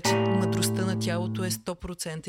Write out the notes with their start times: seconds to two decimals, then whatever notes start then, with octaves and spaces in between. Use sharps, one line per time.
0.05 A2 A#3 G4 D5 G#5 A#5